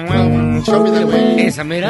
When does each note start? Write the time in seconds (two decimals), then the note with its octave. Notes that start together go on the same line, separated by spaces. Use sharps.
0.10 G1 A#3
0.68 A3 G#4
1.13 A3 B3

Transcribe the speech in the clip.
Me. Esa mera.